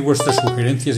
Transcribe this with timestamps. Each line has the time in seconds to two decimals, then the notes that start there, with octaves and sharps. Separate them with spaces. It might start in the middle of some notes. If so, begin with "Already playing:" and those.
0.20 D5
0.29 G4
0.38 F5
0.47 F#4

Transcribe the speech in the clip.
vuestras sugerencias